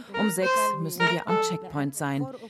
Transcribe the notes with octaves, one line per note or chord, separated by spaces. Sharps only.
A#4
C5
A#4
A4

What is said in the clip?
um 6 müssen wir am Checkpoint sein.